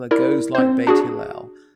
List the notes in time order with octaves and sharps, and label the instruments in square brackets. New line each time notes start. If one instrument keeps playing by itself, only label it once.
[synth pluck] E4 A#4 D5
C4 C5
D4 F#4 G#4